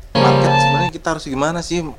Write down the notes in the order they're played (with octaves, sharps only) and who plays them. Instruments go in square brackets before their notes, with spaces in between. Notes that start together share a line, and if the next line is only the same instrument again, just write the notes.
[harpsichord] C#3 A#3 C#4 [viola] F3 G3
[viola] A5